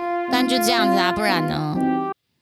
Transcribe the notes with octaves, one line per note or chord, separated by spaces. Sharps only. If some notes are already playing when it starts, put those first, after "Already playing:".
Already playing: F4
G#3 C4 D#4
G3 C4 E4 G4
G3 B3 D#4
E3 G3 C4 D#4 F#4 G4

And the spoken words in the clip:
但就这样子啊，不然呢？